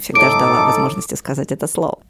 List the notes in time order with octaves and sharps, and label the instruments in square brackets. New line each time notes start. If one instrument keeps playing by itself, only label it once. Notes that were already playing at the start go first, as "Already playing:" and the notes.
[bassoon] A2 [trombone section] D#4 A4 [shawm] D6 [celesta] D7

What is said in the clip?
Всегда ждала возможности сказать это слово.